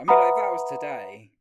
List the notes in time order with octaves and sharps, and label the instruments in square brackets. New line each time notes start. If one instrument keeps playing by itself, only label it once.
[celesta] B4 E5 F#5 A#5 B5 D#6